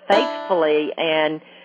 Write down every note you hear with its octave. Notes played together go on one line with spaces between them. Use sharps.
D4 E4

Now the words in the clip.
faithfully and